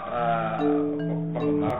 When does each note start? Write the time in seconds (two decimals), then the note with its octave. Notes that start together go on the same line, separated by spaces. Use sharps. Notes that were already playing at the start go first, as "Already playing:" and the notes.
0.18 E3
0.59 D4 A4
1.00 E3
1.40 D4 A4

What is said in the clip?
Uh, penggemar